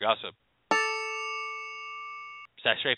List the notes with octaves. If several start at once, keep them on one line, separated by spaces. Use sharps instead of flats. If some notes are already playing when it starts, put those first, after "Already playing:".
A4 D6 C#7 F7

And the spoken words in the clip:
Gossip sachet